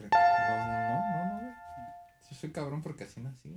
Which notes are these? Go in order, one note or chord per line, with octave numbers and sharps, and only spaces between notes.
F5 A5